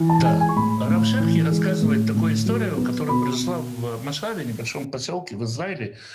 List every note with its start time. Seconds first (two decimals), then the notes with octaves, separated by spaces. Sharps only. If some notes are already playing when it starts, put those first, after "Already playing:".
Already playing: E3
0.10 A5
0.25 G#3 G#5
0.40 G#5
0.49 C#6
0.56 A2 B5
0.88 A2
1.20 E3
1.50 G#3
1.82 A2
2.14 A2
2.46 F#3
2.77 B3
3.09 B2 B5
3.40 B2